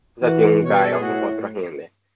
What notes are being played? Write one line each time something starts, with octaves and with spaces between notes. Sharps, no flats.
E3 F#4
B2 C#5
B4
A4
G#4
A2 F#4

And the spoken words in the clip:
sa tem um guy of um outro hende